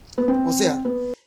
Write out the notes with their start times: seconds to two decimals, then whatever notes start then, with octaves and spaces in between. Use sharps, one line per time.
0.18 B3
0.28 C4
0.85 B3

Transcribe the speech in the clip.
O sea,